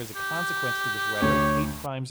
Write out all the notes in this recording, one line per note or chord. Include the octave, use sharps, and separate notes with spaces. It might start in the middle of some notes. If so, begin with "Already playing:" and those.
G4
D2 C#5